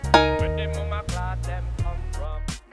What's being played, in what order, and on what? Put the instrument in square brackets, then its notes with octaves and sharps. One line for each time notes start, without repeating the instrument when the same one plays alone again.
[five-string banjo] D#4 A#4 G#5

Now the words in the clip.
Where the mama clot them come from?